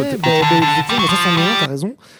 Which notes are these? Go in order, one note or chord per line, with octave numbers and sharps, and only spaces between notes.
D#3
D3
D3
G3
F#3
F3
G3